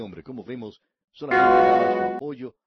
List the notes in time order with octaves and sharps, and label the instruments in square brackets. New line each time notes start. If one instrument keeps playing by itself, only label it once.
[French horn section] F#3 G#3 B3 [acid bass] F4 [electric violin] F#4